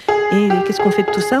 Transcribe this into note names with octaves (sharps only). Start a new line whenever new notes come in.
G#4
G4
G#4
G#4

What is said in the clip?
Et qu'est-ce qu'on fait de tout ça?